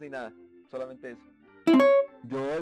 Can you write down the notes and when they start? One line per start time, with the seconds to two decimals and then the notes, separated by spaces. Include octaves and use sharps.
1.67 E4
1.73 C4
1.80 C#5